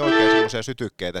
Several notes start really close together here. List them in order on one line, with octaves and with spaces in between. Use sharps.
E4 G4 A4